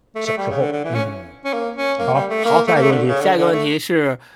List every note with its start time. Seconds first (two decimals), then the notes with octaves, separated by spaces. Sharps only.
0.15 A3
0.26 A3
0.38 G3
0.50 C#3
0.60 D3
0.72 D3
0.84 E3
0.95 C#4
1.45 C#4
1.53 A#3
1.76 C#4
1.99 A#3
2.14 G3
2.29 A3
2.45 A#3
2.67 A3
2.75 A#3
2.82 A3
2.91 D3
3.07 C#3
3.21 D3
3.37 D3
3.52 A3